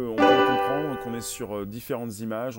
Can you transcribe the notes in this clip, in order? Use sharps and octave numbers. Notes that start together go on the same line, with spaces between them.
D4 G4 B4